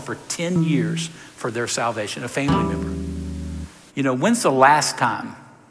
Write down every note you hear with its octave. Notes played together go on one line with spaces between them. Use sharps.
E3
D#2 E3 F#3 G3 C#4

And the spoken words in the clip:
for 10 years for their salvation, a family member. You know, when's the last time?